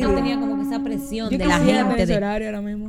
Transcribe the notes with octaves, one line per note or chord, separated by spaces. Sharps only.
C#4
D4
C4